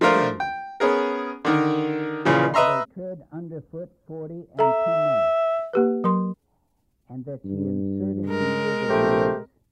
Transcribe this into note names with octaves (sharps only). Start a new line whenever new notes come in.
F3 A3 D4 F4 A#4 C5
G5
B3 C#4 G#4 A#4
D3 D#3 A#4
A#2 C#3 E3 F3
B4 D#5 E5 A#5 C6
A4 E5 A#5
A#3 G4 B4
F#3 A#4 C6
G2
G#3 A#4
A#1 A3 G4 C5